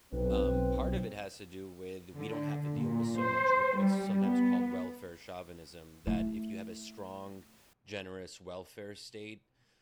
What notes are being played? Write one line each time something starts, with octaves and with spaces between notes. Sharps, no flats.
B1 C4 B4
D3
A#2
C5
G3
B3
A3 E4